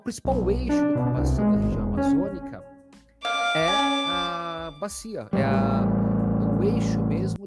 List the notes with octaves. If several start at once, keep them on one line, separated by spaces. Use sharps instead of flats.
B1
D4
B2
C2
G#3
G#1
E1
C#4
F5 D6
C#4
A1 G3